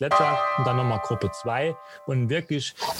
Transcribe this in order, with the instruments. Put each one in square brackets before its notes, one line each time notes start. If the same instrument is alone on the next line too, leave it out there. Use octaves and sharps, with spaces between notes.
[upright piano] D5 E5 G5 C6 D#6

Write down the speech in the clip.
Ledger und dann nochmal Gruppe 2. Und wirklich,